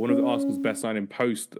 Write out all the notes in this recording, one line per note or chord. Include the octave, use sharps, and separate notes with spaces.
C#4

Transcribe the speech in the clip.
One of the Arsenal's best signing post.